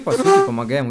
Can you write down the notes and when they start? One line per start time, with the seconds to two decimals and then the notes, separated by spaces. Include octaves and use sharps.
0.11 A#4
0.17 C4
0.24 G4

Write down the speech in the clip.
по сути, помогаем